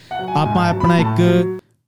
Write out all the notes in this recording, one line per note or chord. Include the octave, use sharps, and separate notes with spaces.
F#5
F#3
G#5
G#2 G#5
A5
F#3
B5
A2 A5
F#3